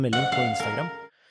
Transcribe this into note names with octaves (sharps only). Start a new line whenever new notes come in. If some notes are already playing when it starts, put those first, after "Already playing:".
F#5
F5
A#4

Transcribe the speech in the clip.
en melding på Instagram,